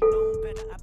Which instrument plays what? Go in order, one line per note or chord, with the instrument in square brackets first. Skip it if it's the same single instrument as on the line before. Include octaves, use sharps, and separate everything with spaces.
[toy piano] A4